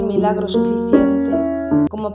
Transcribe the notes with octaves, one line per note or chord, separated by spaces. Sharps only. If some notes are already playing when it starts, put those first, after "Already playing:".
Already playing: G3
F#3
A#3
C#4
E4
D3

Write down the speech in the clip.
milagro suficiente como